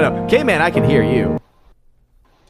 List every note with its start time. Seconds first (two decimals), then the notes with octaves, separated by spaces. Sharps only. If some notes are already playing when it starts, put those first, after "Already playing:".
Already playing: G#2 F3 A#3 F4
0.75 D#2 D#3 G#3